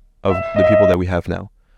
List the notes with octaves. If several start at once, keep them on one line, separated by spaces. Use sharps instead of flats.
E5
D#5
E5
D#5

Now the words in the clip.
of the people that we have now.